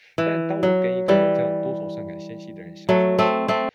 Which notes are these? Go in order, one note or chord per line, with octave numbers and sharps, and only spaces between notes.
E3
F#3
E3 G3
F#3 A3
A3 C4
A3 C4